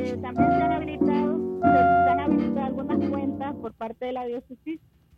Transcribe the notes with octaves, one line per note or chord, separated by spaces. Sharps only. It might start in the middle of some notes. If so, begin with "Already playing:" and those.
Already playing: F#2 D#3 F#3 A3
E2 C#3 F#3 F5
F#3 A#3 C#4
F2 C#3 F#3 F5
E3 G3 A#3 D4
G2 E3 G#3 C#4 F4